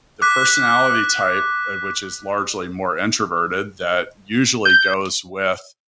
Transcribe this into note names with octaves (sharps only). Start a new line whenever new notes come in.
D6 F#6 B6
G6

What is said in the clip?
the personality type, uh, which is largely more introverted, that usually goes with